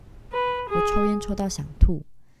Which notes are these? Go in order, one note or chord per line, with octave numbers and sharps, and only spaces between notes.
B4
G#4